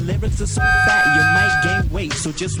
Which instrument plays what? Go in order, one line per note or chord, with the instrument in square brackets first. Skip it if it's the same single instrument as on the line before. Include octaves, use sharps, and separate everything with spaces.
[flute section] F#5 D#6 G6